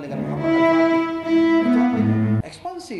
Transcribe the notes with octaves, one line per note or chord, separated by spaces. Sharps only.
D2
E4
E4
B3
A2